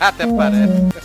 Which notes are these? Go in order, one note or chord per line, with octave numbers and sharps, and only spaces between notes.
A#3
G#3
G#3
F#3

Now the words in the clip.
até parece.